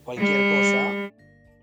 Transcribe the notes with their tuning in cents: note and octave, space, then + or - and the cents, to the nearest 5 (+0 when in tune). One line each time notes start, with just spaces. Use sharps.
G3 +40